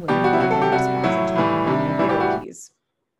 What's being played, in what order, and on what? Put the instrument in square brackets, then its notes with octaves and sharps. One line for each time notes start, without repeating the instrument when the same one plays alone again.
[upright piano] B2 G3 G4
F#4
E4
C3 F#4
F#3
A4
G4
C3 G3 F#4
A2 F#3 E4
A2 E3 G3
C3 G3 D4
A2 E3 G3 E4
G4
F#4